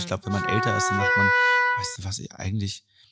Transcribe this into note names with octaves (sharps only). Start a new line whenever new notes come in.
F#4
B4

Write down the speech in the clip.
ich glaube, wenn man älter ist, dann sagt man, weißt du was, ich eigentlich